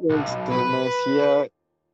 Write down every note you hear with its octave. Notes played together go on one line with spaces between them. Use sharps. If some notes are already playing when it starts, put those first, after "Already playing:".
B1
B4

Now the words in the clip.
Este, me decía,